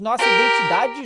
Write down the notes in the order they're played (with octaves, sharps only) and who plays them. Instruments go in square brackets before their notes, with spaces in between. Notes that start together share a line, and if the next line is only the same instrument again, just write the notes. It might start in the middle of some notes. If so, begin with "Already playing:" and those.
[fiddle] G4 A#4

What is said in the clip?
nossa identidade de